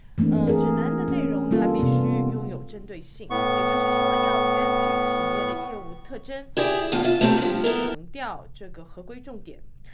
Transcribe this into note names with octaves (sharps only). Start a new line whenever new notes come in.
E3 A3 A#3 C4 D4
G#4 A#4
C#4
G3 A#3 F4 A4
C3 B3
A2 B3 C#6
E4 G4 G#4 D5 E5
E2 A2 F4
F4 E5
A3 B3 C4 G4 A4 A#4
G2 F3
B3 E4 A4 A#4